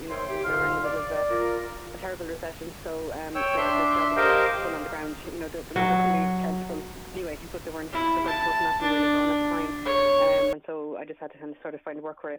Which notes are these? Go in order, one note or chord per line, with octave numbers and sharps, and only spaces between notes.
C5 C#5 E5 G5 C6
G4
F2 D3 F5 C6 F6
D5
F4 A#4
C#5 G5 E6
D4 E5 C6
G4 A#4 C5 D#5 F5 G5
F#3
E4
A5
D4
C#5